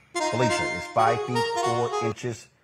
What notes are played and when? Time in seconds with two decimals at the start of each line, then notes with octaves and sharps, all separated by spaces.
0.16 F4
0.20 D#4
0.41 D#4
0.50 F4
0.98 F#4
1.06 G#4
1.35 A#4
1.56 F4
1.63 F#4
1.92 G#4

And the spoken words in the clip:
Felicia is 5 feet 4 inches